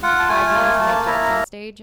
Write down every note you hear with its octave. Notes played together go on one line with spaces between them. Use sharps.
F4 F#5
A5
A3 G#5
A5
A#3 G#5
A#3 A5
E4 A#5